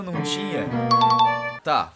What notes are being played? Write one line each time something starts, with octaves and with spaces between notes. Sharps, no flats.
D3
B2 A#3
D5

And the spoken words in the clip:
não tinha. Tá,